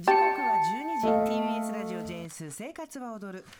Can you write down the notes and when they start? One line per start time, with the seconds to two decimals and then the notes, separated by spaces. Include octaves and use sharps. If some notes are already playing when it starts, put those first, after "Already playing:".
0.08 G4 A5 C#7
1.03 A3 D#5 F5